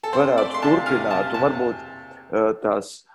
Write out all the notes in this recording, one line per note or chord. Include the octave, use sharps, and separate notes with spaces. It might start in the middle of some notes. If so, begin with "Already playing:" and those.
A4
C4 C5
A3 D5
C6
C3 A5
C3 F5
C3 A5
C3 A5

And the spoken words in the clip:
varētu turpināt un varbūt tās.